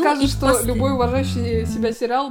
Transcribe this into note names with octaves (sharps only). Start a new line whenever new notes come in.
G#1
G#1
G2
E2
F#2
E2
A3